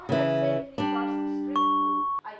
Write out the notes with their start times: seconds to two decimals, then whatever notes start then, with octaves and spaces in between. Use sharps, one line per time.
0.09 C#3 E3
0.78 G3 D4
1.56 C#6